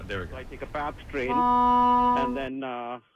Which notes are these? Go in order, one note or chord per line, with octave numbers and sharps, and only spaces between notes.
B3